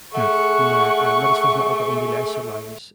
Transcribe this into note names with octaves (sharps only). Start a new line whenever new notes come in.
A3 G#4 F#5 C#6